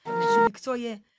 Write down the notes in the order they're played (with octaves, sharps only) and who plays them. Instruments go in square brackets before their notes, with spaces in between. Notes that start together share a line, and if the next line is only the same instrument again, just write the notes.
[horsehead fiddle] A#4